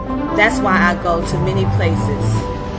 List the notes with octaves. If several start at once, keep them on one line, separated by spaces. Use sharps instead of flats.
C4
D4
E4
D4
C4
C4
G3
D3
C3
A2
G2
G2
G2
A2
A2